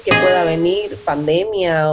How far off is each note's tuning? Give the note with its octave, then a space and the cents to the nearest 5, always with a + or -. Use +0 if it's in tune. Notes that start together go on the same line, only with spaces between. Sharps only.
G#4 +0 D#5 +0